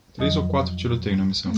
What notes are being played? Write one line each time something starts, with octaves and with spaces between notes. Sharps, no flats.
F2 F3 F#3 D#5 D#6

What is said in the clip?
Três ou quatro tiroteios na missão.